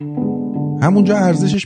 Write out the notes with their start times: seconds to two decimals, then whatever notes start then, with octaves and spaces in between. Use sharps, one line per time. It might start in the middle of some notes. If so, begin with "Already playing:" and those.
Already playing: D3
0.17 G#3 B3
0.55 D3
0.95 G#3 B3
1.34 D3